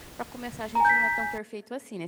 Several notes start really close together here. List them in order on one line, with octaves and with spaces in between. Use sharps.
A#5 G#5 G6 B6